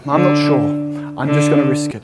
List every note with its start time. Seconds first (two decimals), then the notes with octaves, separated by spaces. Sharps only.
0.13 D3
1.26 D3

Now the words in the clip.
I'm not sure. I'm just going to risk it.